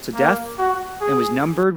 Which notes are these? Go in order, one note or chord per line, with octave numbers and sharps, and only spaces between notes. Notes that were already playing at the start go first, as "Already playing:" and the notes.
A#3
F#4
G#4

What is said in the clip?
to death and was numbered